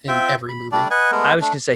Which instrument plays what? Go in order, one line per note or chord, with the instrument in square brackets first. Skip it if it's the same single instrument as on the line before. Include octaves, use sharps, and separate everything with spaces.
[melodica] C4 F4 E5 G5
B5
G3 A3 D4 D5
B4 D#5 F#5 G#5
G#3 A3 B3 A#4
A3 D4